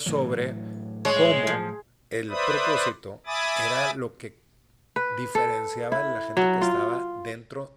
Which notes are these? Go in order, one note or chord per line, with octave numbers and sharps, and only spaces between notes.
A2 E3 F#3
G#3 C#5
F3
B4 C5 D5 E5 B5 D#6
E5 G#5 B5 D6 D#6 A6
B4
A4
E4
F#3
F4